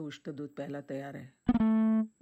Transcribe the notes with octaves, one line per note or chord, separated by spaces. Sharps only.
B3
A#3
A3